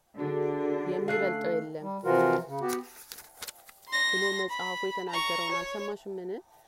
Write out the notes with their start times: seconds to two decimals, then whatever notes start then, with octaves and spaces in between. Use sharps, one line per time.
0.18 D3 D4 F#4 G#4 A4
1.08 A3 C#4 F5 F#6 C7
1.81 G3
2.05 C3 E3 F3 F4 F#4 A#4
2.47 C#3
2.61 B3 F#4 G4
3.89 C6 A#6
4.50 B5
5.09 A#5 C#6
5.52 C#5